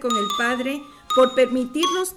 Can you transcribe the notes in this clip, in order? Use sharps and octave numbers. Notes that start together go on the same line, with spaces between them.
D#6
D6
D#6
C#6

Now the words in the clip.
con el Padre por permitirnos